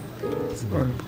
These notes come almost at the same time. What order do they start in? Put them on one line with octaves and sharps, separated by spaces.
G#4 A#3 D4 A4 B3